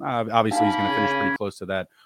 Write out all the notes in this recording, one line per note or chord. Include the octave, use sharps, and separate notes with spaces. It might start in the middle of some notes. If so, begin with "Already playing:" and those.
A#3 D4 D#4 F5 B5
C#3 G#5